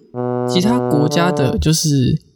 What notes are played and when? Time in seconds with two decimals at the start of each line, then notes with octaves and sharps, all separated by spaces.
0.15 B2
0.62 B2
1.10 D3